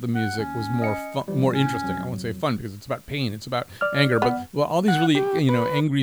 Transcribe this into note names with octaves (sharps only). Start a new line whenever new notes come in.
F#5
D#2 C#4
D#5 C#7
F3 G3
A2 C#4
C2 F2 F#3
D5 F6
B3
F#5
G4
B4